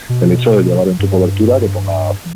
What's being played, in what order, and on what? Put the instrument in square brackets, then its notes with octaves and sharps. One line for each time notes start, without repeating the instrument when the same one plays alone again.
[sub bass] B2
G2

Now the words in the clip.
el hecho de llevar en tu cobertura que ponga